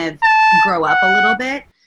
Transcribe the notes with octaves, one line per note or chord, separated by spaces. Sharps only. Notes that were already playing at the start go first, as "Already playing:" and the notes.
A5
F#5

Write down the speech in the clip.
of grow up a little bit.